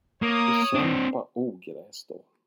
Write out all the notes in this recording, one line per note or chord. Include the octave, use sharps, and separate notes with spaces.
A#3 C#5 D#6
C4 D4